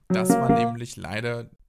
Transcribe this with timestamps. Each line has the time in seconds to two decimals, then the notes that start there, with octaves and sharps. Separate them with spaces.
0.10 F#3
0.30 A#3
0.49 A#3